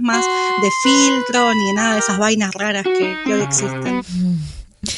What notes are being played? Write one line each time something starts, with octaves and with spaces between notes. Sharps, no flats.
F#4 C6
B4
B5
G4
A#4
F#4
D#4
C4
C#3
C3
B3